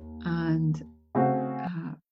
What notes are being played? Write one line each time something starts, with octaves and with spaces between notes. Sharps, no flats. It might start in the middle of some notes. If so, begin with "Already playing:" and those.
Already playing: D#2
C#3 A3 C4 F#4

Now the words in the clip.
and uh,